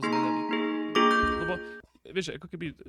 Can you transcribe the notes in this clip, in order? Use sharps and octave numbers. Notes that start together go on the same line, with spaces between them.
A#3 D#4 G#4 C6
A#5
C6
A#3 D#4 G#4
A#3 D4 F4 G#4 D6
G6